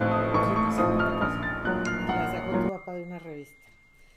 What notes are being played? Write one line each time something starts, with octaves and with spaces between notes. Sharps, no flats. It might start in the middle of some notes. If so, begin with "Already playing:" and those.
Already playing: A1 A2 F3 C4 F4 F#6
D#6
A1 C#6
C#6
A2 F3 C4 F4 D#6
F6
A#1 F6
A6
A#2 F#3 F#6
F6
A#1 F#5
A#2 F#3